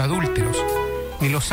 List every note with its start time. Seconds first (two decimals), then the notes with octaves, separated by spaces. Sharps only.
0.13 E4
0.23 F#4
0.41 E4
0.54 B4
0.59 G#4
0.76 B4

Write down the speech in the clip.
adúlteros, ni los